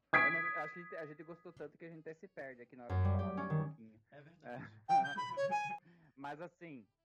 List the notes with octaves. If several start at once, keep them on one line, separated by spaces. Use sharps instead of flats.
D#6 G#6 B6 D7
F#2
G3
G4
C#4
D#3
G5
G6
B5
C#5
G#5